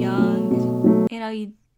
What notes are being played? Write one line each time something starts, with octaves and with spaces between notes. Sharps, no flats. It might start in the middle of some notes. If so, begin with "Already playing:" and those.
Already playing: B2 F#3 A3
F#3 A3
B2
F#3 A3